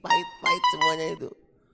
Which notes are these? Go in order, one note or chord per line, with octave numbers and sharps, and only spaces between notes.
A#5
C6
B5
B5